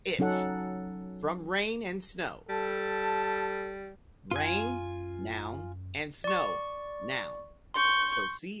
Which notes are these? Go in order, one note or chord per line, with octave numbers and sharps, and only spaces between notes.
F#3 C#4 D#4 A4 F#5
G3 A4 A5
F#2 F4 G#5
D5 C#6
C6 C#6 G6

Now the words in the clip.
it from rain and snow. Rain, noun, and snow, noun. So C